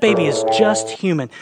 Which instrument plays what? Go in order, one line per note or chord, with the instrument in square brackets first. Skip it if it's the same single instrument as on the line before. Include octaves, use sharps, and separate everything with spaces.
[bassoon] A#2 [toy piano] G#4
[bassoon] A2
G#2
A2
[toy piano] G5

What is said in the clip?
baby is just human.